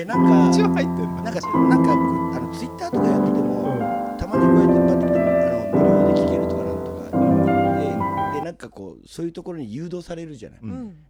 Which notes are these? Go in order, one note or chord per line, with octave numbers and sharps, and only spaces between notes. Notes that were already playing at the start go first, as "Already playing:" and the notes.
F2 C3 F3 B5
C6
F2 E3 A3 C4 B5
B5
D2 D3 G3 B3
G5
F5
E2 C3 F3 C5
D5
D5
E5
D5
F1 E2 D3 G3 B3 E5
G2 E3 G3 C4 F5
D5
F5
G5
B5
G5